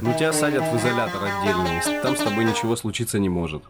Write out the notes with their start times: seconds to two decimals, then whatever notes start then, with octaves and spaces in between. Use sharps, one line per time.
0.05 D#3
0.31 D3
0.59 D#3
0.78 F3
0.84 G3
1.05 F3
1.25 G3
1.46 G#3
1.65 C4
1.85 D4
2.06 D4
2.19 D4
2.26 C4
2.46 A#3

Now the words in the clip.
Ну, тебя садят в изолятор отдельный, и там с тобой ничего случиться не может.